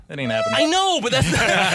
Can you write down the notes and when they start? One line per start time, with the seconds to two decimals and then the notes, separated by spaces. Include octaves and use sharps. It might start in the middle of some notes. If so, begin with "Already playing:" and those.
0.21 E5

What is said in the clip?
It ain't happening. I know, but that's